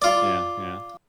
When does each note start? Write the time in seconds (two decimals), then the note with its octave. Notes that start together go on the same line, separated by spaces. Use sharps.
0.02 F4 D5